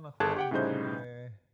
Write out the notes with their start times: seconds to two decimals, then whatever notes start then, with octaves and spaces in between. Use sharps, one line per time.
0.20 G1 G#4 A4 A5 F#6 G#6
0.36 G4 F#5 G5
0.51 A2 C#3 G3 D#4 C5 G6